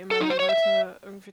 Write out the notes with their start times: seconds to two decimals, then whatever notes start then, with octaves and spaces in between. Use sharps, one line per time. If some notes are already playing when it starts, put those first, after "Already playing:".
0.11 A4
0.21 D#4
0.30 C5
0.39 C#5
0.49 E5